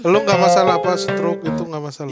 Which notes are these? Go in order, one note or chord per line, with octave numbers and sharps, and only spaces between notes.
C#4
F3
G#4
G3
G3
D#2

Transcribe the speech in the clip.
Lu nggak masalah apa stroke itu nggak masalah.